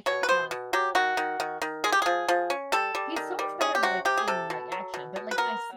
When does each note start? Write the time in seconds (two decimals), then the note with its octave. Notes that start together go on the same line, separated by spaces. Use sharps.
0.06 B2 C#5
0.23 B4
0.29 B3 C5
0.51 B2
0.73 F#3 G4
0.95 D#3 F#4
1.17 D#3
1.40 D#3
1.62 D#3
1.84 G#3 G#4
1.92 G4
2.02 F3 G#4
2.28 F3
2.50 C#4
2.72 G3 A4
2.95 G3
3.16 D#3
3.39 G3
3.61 C#4 G#4
3.75 G4
3.83 C3 F#4
4.05 C3 G4
4.17 G#4
4.28 C3 A4
4.50 B2
4.72 F#3
4.94 B2
5.16 B2
5.31 B4
5.38 B3 A#4